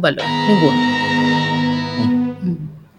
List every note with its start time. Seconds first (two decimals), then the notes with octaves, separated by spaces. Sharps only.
0.20 G#2 D#3 B3 E4 A#5